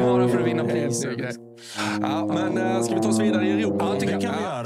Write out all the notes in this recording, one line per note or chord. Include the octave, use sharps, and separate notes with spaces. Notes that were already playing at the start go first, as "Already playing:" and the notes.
Already playing: B2
A#2
G#2
A#2
A2
G#2
G2